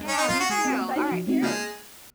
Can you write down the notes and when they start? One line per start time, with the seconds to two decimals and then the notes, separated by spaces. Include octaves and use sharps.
0.08 C#4
0.18 D#4
0.28 F4
0.40 F#4
0.49 G#3 G#4
0.65 C4 F#4
0.81 A#3
0.96 D#4 F#4 C#5
1.12 F3
1.27 G#3 C4 D#4 F#4
1.42 C#3 F3 G#3 A#3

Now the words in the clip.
Yeah, me too. I'm All excited right. to hear it.